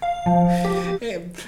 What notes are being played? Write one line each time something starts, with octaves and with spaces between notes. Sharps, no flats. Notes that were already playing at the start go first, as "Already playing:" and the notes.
F5
F3
G4